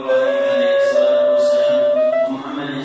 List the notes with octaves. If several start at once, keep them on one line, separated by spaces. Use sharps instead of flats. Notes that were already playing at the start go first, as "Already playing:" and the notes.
C5
C5
C#5
C#5
D5
D#5
E5